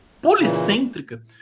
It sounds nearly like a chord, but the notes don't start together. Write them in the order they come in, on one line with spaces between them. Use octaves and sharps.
C#3 E3 A#2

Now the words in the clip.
Policêntrica,